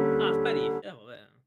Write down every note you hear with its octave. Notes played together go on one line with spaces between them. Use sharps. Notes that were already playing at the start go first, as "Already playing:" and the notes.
Already playing: D3 G3 A#3 C#4 A4